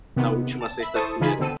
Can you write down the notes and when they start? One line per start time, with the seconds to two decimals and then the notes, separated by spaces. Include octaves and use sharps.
0.16 C3 D#3 B3
0.61 A5
0.80 E5 B5
0.95 E4 A4 C5 A5 C#6 D#6
1.20 C#3 E3 D#4 F4 G#5 B5
1.39 B2 D3 C4 A4 E6 D#7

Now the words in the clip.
na última sexta-feira,